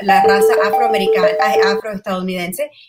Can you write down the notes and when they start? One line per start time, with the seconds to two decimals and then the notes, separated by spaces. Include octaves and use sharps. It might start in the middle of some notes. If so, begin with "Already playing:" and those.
0.09 G5
0.24 A4
0.41 A4
0.57 D#5
0.73 G5
0.90 A4
1.07 A4
1.23 D#5
1.39 G5
1.56 A4